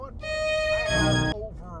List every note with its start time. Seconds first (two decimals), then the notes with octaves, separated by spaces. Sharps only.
0.23 D#5
0.88 B1 D#3 G#6